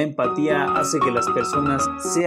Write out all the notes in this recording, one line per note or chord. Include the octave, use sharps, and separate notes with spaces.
F#3 D#6
F#3
D#6
C#4 E6
F#3 C#6
E6
F#3 D#6
E6
D#2 D#6
E6
C#4 D#6
F#3